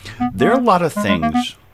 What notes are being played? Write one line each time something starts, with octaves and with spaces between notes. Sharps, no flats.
B3
A#3
G#3
G#3
A#3
B3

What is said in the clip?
there are a lot of things